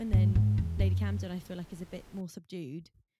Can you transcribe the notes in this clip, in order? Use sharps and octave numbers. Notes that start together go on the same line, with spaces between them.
G#2
G#2
E2
F#2